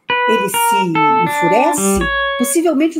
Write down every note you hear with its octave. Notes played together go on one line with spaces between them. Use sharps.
B4
A#4
A4
D4
G3
C#5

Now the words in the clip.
Ele se enfurece? Possivelmente